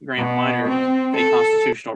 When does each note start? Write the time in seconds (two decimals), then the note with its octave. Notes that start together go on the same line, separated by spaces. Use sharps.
0.18 B2
0.68 C4
1.17 A4